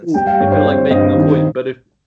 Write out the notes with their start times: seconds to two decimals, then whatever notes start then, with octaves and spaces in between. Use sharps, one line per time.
0.14 G3 G5
0.27 F5
0.40 G2 C#5
0.52 C5
0.65 C4 C5
0.90 G2 D#5
1.16 D#3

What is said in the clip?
Like cool if you're like making a point, but if